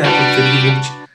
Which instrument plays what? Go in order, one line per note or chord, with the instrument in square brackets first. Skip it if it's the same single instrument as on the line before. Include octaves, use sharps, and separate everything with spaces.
[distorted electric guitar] G3 [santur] D4 F#4 B4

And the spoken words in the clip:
найдвар зэргийг өгч